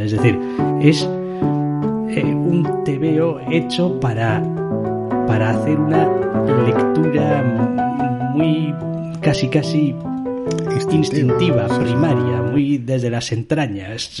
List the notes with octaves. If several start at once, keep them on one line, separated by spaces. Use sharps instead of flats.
B3 G4
D3 F#4
F#3
D3
A3
D3
G3 F#4
C3
B3
C3
E3 F#4
G4
A2
F#4
B3 F#4
A2
G3 F#4
G4
A2
A4
B4
A4
B3 G4
B4
A2
C5
B3
F#5
B3 F#5
F#5
E3 E5
E3
G3 D5
E3
C4
B4
E3 A4
G4
G3 F#4
B2 A4
D5
B3
B2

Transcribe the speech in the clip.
Es decir, es eh, un TVO hecho para, para hacer una lectura muy casi casi instintiva, primaria, muy desde las entrañas.